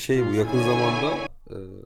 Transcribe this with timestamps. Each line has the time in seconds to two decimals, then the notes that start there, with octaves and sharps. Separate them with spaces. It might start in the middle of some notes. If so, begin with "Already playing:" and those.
0.14 F4
0.47 D3 E4 C#5 G#5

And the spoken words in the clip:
şey bu yakın zamanda e,